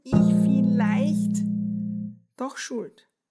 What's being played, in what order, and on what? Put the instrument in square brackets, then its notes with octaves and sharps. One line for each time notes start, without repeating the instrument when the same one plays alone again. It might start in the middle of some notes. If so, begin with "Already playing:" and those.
[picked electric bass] A#2 F3 G#3